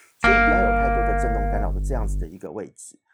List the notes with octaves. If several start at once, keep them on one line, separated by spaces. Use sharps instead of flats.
G1 A#3